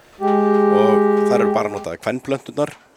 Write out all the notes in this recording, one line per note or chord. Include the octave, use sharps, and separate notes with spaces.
G#3 G4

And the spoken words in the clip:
Og það eru bara notaði kvennplöntunar